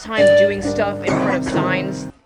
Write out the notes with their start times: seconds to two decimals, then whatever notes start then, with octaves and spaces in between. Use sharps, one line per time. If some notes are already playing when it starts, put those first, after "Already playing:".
0.17 G#2 G3 D4 G4 A#4 D5
0.62 G#2 G3 D4 G4 A#4
1.08 C3 D#3 G3 C4
1.53 C3 D#3 G3 C4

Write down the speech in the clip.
time doing stuff in front of signs